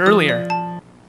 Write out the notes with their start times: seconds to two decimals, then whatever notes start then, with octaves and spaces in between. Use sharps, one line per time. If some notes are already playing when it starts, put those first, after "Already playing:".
0.06 F3 D#6
0.29 D5
0.50 A5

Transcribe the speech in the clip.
earlier.